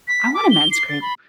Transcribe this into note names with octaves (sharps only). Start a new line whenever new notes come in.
B6
D6
G7
C7
A6
B5